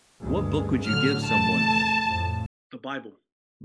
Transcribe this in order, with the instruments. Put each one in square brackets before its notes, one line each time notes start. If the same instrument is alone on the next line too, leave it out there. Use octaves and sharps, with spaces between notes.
[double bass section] D2 G2 G#3
[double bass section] A2 D3 F#3 [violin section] F6
[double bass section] F1 E2 A3 [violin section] A5
[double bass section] F2 A2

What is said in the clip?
What book would you give someone? The Bible.